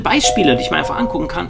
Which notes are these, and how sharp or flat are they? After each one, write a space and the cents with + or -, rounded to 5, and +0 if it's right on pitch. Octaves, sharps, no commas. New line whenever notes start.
B4 +30 D#5 +5 F#5 -35
C5 +0 A#5 +0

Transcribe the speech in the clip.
Beispiele, die ich mir einfach angucken kann.